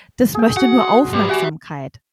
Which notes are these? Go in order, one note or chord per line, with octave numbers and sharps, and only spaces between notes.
G#4 G5
F#4 F#5
A#5 C6
G#2 G3 G4 B4
F#4 E5 G#5